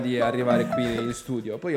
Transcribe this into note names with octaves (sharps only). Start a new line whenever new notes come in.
C#5 C#6
D#3 F#3 A#3 D#5 D#6
E5 E6
E6